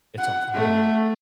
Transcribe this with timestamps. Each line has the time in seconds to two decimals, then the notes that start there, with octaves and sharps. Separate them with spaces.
0.18 F#5
0.54 A3